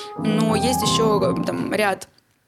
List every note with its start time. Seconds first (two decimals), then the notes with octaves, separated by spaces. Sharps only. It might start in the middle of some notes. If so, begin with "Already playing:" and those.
Already playing: G#4
0.16 G2 E3 G3 A#3
0.49 F2 C3 G3 G5
0.66 G#5
0.82 C#2 C3 E3 G3 A#3 C6
1.15 C2 A#2 F3 A#3